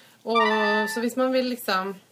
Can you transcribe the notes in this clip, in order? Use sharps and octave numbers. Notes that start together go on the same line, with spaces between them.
D6
A#5
B5
A5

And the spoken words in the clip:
Og så hvis man vil liksom